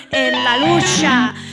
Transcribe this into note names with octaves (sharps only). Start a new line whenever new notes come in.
D#5
A5 B5
C#2 G5
F#4 A5
F#3 D#4
B3